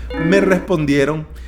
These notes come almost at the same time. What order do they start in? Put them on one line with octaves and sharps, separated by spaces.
B4 C#4 D#4 E4